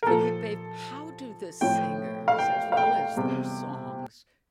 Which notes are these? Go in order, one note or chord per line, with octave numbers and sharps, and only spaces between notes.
A#4
A#2 F3 A4
A2 F3 G5
F5
G5
F5
G5
E2 C3 G3